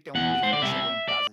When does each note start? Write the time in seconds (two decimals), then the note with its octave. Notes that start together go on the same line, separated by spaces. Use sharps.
0.15 E2 F#5
0.43 C5
0.53 D5
0.62 C3 G3 E5
1.08 D5